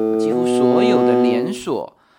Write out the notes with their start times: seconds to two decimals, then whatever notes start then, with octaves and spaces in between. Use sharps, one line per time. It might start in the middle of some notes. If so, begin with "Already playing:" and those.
Already playing: A2
0.32 B2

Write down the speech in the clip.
几乎所有的连锁、